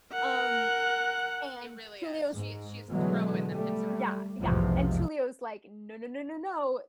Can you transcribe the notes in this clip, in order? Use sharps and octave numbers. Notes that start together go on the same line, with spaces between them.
A#4 F#5
G#2
B2 D3 E3 F#3 G#3 A3
G3 A3
F1 B1 E2 G#2 C3 F3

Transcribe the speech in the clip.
Um, and It really Tulio's, is. She she is throwing them hips around. yeah, yeah. And Tulio's like, no, no, no, no, no.